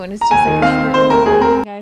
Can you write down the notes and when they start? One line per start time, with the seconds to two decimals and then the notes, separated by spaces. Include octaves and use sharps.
0.21 A#5
0.31 D#2 G#5
0.47 D#3
0.62 C4 F5
0.79 C4
0.94 D#3 C5
1.10 D#2 A#4
1.26 D#2 G#4
1.41 C4 A#4